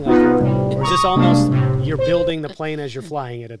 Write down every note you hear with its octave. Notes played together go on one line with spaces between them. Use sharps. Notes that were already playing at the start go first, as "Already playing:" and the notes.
B3 D#4 F4 B4
A2 C3 G3
A#5 C#6 D#6
C3 G3 G#3 A#3 D4
A2 C3
C5